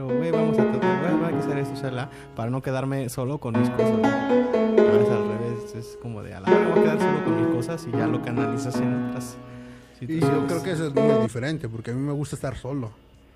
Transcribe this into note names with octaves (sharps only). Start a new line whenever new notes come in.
B3
A3
G#3
F#3
D#3
C#3
B2
A3
C#4
B3
A3
G#3
F#3
G#3
G#3
F#3
E3
C#3
D#3
C#3
B2
C#3
A3
A3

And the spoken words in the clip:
O, güey, vamos a tal, güey, va a que hacer esto, shala, para no quedarme solo con mis cosas, güey. Y ahora es al revés, es como de, a la verga, me voy a quedar solo con mis cosas y ya lo canalizas en otras Y situaciones. yo creo que eso es muy diferente, porque a mí me gusta estar solo.